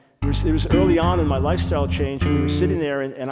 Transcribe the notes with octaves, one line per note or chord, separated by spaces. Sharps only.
G1
F#1 E2 A#2 D4
D#1 F2
F2 D3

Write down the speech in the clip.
it was early on in my lifestyle change, and we were sitting there, and, and